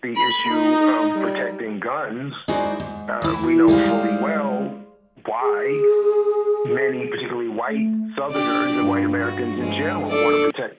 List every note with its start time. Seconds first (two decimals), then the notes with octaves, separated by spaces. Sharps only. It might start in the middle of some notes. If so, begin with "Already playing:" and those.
0.15 B5
0.49 D#4
1.15 G3
2.48 G#3 D#4 E4 F#4 C5 D5
2.80 G#2
3.22 E3 E4
3.68 G3 G#3 C5 F5
5.42 G#4
7.68 A3
8.31 D4 G4 D5
8.80 G2
9.21 F#4
9.57 G2 F3 G#3
10.09 D4 A4 D5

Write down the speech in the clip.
the issue of protecting guns, uh, we know fully well why many, particularly white Southerners and white Americans in general, want to protect